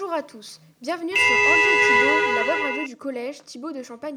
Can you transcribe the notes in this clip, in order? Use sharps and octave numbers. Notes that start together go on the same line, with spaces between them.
G#4 B4 C7 E7 F7